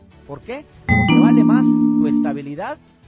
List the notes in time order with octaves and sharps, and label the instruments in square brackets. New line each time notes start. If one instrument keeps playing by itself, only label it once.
[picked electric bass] F2 A#2 G#3 [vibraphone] G3
[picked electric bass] E3 B3 [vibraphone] A#3 D4